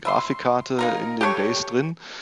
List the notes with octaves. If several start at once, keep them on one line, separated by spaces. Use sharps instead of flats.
E5 B5 C6
A#3 D#4 A#4
G4 A4 B4 C#5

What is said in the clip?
Grafikkarte in dem Base drin.